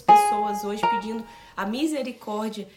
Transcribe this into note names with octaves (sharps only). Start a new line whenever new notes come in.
G#4 G#5
A#4 A#5